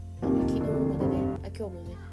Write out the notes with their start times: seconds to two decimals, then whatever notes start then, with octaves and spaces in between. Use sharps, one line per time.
0.22 D#2 C3 D#3 A#3 F4
0.61 D3
0.73 C3
0.86 D3
1.00 G#1 G2 C3 D#3 G3 C4